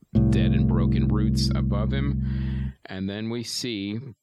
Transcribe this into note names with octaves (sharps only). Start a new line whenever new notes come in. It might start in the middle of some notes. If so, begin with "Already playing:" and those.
C2 A2